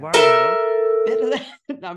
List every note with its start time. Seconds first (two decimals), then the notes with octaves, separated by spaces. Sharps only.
0.14 A4 A#4 E5